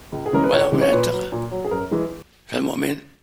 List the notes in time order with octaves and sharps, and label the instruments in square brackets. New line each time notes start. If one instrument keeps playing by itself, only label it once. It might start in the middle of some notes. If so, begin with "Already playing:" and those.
[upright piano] C#2
G#4
C#3 E3 G#3 A#4
B4
C#2 C#5
C#3 E3 G#3
C#5
A#2 B4
F#3
A#2
F#3
G#4
F#2 A#4
E3 G#3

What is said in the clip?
هو له من اتقى فالمؤمن